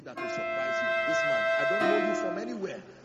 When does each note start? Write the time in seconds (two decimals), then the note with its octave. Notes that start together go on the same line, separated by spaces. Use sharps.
0.17 F4 C5 E5
1.80 D#4 F4 F#4